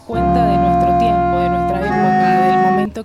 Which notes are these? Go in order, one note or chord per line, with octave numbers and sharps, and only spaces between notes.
C#2 C3 F3 A#3 C#4 F4
G#4
D#3 G#3 C4 F#4